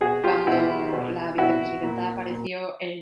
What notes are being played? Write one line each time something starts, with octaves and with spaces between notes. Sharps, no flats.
B2 F#4 G#4
F4 G4
B2 E4 F#4
B2
B2 E4 F#4
A#2
A#2